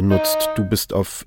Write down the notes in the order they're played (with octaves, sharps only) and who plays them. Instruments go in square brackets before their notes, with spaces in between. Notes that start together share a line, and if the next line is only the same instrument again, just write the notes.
[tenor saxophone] D#4